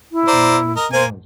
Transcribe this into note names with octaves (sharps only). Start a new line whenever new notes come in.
E4
C5 D5 A#5
A#4 D#5
A#3 C5 G#5